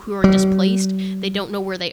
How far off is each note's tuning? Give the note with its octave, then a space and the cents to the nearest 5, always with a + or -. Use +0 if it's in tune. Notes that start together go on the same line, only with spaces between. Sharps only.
G3 -45